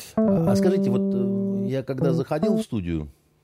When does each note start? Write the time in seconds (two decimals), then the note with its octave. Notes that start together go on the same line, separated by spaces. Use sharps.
0.18 A3
0.28 G3
0.37 E3
0.47 G3
2.01 E3
2.43 A3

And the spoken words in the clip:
А а скажите, вот э, я когда заходил в студию,